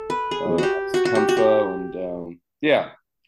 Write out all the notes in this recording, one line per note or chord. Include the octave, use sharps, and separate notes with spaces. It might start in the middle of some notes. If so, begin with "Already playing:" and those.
Already playing: A4
B4
G#4
F#4 G4
F#4
F#4
G4
F#4
G4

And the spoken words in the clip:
cool. äh, als Kämpfer und ähm, ja, yeah.